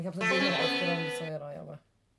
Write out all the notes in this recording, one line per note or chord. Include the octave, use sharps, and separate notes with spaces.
A3
C4
C#4
A3
B3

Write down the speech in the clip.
Ich habe es natürlich noch aufgeräumt, die Säuerei, aber